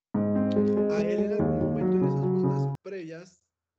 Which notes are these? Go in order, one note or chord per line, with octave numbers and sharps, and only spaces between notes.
G#2
C4
G#3
G#3
G#3
G#3
D#2
D#2
F#3
C#3
F#3
C#3